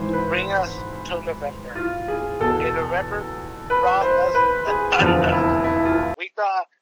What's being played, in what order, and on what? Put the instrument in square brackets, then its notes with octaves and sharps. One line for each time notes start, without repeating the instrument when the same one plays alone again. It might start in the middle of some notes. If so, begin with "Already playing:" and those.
Already playing: [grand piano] G#1 G#2 E3 C5
B4
F4
G#4
E2 B2 A4
B4
C5
B4
G#4
F1 E2 D3 F3 F4
E4
E4
F4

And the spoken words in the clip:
bring us to November. In November, brought us the thunder. We thought,